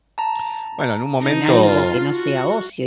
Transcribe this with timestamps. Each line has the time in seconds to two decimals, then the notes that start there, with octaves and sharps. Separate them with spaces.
0.18 A5 A#5
1.22 D#4
1.67 F4
2.11 F#4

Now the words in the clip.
Bueno, en un momento. algo que no sea ocio.